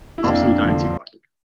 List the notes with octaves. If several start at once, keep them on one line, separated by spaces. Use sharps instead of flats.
E4
F2 A#3 D4
D3 F3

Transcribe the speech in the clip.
absolut einzigartig.